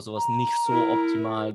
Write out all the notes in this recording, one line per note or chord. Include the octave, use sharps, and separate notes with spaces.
A#5
E4 A#4